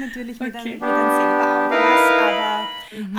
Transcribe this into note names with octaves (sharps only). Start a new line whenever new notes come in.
B3 D4 G4
D#4 E4 A#4 B4 F5
B5